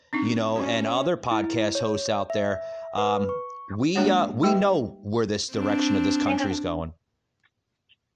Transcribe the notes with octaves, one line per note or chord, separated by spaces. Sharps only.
C4 D4 D#4
C#4 F#4
E4
C#5
E5
B4
C#6
G#3 A#3 D4 F#4 C#5 F#5
G3 D#4 G4 B4 E5 G5
C4 D4